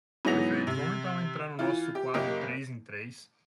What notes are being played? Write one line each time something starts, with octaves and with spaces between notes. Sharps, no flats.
G#2 E3 F#3 B3 A#6 F7
C3
E3 F4
G4
F#1 A#3 G4 D#5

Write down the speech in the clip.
Perfeito. Vamos então entrar no nosso quadro 3 em 3.